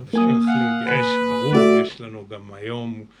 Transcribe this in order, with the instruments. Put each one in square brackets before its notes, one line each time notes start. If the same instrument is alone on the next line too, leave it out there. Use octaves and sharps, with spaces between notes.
[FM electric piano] A#3 G#5 D#6
[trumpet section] F5 F#5
B4
[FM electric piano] A3 F#4 [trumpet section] D5 E5